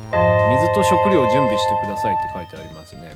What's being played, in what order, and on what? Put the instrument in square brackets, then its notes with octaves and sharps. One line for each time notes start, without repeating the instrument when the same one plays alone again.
[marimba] F2 G#2 F3 [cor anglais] C5 [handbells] D#5 [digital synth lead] A5